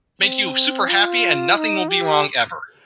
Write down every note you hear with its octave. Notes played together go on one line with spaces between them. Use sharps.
C4
F4
D#4
G4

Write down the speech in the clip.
make you super happy and nothing will be wrong ever.